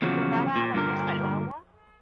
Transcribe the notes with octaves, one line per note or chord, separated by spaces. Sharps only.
E2 A#2 C#3 F3 F#3
A#2
G2 A#2 D3 A#4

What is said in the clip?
se separa la tierra del agua.